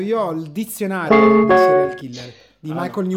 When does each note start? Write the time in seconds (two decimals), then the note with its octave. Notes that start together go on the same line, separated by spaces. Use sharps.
1.10 A3 G#4 C#6 C7
1.49 F#4 C#5 F#5